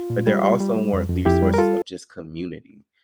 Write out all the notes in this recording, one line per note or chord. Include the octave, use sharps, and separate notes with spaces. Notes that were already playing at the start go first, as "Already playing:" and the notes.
Already playing: F4
A#2
G3
G3
G3
G3
F2
F2
F2 E4 G4
G3
A#4
F4 A4